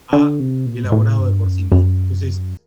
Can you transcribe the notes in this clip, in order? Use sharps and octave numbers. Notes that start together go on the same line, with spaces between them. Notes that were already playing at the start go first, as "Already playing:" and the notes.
D3
C3
A#2
G2
A2
G2
F#2
F#2